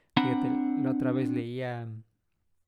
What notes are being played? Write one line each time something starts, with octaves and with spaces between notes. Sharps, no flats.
C4 D4 F#5 A#5 B5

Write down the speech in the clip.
Fíjate, la otra vez leía